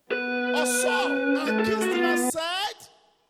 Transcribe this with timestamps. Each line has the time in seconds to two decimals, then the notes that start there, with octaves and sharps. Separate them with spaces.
0.11 B3 B4
1.02 C#4
1.48 A3 B4
1.60 A4
1.82 F#4
1.93 B3 F4